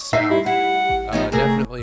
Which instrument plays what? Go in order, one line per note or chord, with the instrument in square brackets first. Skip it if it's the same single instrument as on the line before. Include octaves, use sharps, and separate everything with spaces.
[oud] D#4 [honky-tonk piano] E5 C7
[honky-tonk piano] G3 [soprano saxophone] E4
[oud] E4 [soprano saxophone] F#5
[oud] F3 B3 C#5 [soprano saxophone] D#4
[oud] C3 A3 A#4 [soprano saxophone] G#4